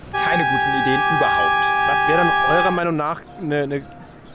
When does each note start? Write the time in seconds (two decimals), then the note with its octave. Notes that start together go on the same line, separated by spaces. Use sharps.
0.14 G4 G#5